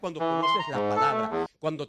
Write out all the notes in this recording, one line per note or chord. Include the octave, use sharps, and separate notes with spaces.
E3
C6
A#5
G#2
A4
A3
E2